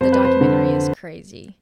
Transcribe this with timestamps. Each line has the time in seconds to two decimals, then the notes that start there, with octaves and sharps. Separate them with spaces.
0.01 F2 C5
0.12 B4
0.25 C5
0.41 D3